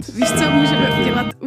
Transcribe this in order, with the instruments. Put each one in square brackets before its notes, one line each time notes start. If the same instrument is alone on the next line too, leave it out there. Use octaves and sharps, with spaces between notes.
[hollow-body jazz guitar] C#2 E5 [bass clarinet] D#3 [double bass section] A#3 [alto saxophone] D#4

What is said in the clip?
Vybudujem Víš co, můžeme udělat,